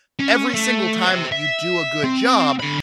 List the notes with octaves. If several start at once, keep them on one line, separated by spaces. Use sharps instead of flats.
C#4
A3
C5 E5
E5
C4
D3 B5